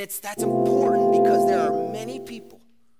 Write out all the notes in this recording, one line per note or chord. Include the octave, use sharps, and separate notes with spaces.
C3 A3 B3 E4 F4 G4